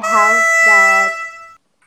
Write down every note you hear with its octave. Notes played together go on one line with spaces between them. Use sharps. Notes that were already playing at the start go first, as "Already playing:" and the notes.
E5